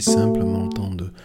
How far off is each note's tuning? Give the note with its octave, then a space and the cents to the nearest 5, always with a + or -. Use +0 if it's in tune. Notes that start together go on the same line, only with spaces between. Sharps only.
A3 +35 F#4 +35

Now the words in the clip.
simplement le temps